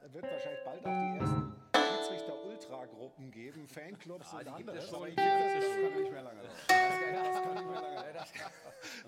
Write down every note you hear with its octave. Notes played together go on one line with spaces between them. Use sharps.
C4 C#5
F#3 G5
D2 G#2 C3 E6
D4 E4 A4 F#5
G4
F#4